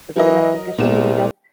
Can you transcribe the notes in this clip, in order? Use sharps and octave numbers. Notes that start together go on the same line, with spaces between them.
E3 F#3 A#4 D#5
C2 A#2 B3 E7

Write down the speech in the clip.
personas, porque son heridas